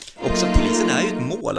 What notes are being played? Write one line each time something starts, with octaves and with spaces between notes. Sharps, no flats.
F#3 A3 A#3 D#4 F4